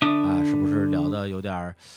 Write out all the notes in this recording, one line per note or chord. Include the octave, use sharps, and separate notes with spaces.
D3 D4 E5 D6 D#6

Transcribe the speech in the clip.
啊，是不是聊的有点儿